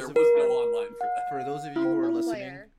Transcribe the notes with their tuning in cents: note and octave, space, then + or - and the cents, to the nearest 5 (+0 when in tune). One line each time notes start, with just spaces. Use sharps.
A#4 +30
F#5 -45
E4 +20